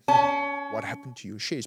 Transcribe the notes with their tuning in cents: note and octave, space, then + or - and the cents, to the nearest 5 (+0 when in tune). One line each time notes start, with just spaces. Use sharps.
C#4 +20 A5 -30